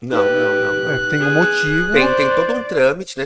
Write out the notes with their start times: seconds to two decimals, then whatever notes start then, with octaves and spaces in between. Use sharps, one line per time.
0.13 D#4 G4 B4 F#6
1.20 G#4
1.95 C5 D5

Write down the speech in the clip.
Não, não, não, não. É, tem um motivo. Tem, tem todo um trâmite, né?